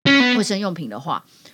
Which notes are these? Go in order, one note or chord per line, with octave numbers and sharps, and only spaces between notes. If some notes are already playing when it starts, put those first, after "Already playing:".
C#4
B3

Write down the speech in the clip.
卫生用品的话，